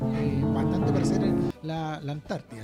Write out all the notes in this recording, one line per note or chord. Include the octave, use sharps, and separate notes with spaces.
C3 A3
F#1
D#3 A3
D#3 A3
A1 C#3
A2
A1 F3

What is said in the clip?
eh, bastante para hacer la, la Antártida.